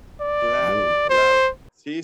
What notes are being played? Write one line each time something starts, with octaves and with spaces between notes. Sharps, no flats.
D5
C5